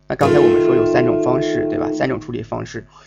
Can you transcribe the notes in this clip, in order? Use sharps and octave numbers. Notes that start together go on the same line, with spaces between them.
D#3 A3 F4